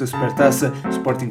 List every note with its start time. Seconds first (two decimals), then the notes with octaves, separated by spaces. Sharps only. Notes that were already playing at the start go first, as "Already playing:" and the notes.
0.13 C#3 A5
0.37 F#3 A3 C4
0.61 C#3
0.84 F#3 A3 C4
1.08 C3